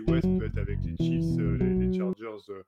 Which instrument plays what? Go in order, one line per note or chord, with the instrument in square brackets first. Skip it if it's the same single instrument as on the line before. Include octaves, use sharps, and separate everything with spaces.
[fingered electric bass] F#1 E3
F#1 F#3
F#1
F#1
F#1
E2
B2 E3
F#1
B2
B1
B1 F#3
B1